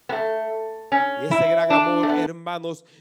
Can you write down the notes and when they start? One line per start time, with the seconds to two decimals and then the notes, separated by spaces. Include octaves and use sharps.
0.09 B3
0.12 A3
0.92 C#4
1.31 E4
1.70 D4
2.03 A3
2.09 B3